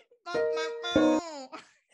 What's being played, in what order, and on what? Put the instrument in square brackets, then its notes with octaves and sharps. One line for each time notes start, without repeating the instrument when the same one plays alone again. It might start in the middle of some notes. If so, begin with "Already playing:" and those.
[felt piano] A#4 D#5
[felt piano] B3 C5 C#5 [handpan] D#4